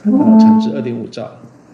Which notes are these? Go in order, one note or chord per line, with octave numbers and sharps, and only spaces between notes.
G#3
C4
D4
A3